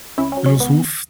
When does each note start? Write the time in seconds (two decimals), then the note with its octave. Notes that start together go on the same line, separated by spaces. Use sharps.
0.18 C#2 C#4 E4
0.32 F#3 C#4
0.46 C#4
0.56 C#2 B3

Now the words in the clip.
filosof.